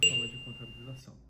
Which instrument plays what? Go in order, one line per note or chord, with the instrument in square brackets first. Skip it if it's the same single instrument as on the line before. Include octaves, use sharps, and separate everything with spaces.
[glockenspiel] F7